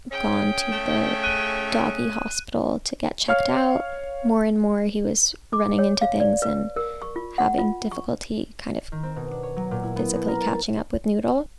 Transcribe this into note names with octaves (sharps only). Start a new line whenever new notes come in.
C#3 C#4 G#4 G5
A3
F#6 D#7
C#5 F5 F6
D6
C#5
F5
D5
B4
A#4
C#6
F4
F#5
F4
C#6
D#3
C4
B2
D4
C#5
F#3
A#2
E4
B3
B2
A#4
A6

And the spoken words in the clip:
gone to the doggy hospital to get checked out. More and more, he was running into things and having difficulty kind of physically catching up with Noodle.